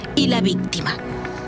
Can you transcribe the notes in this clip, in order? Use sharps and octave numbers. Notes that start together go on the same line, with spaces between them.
C3 F#3 A3 D#4 A4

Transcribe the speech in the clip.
y la víctima.